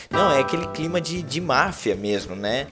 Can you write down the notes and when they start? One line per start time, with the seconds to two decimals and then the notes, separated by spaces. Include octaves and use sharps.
0.13 G4 B4 E5